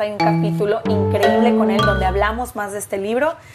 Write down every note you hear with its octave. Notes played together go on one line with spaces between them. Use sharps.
E3 G#5
G2 A4
A3 C#5 F5
C2 D6 F#6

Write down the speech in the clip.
Hay un capítulo increíble con él donde hablamos más de este libro.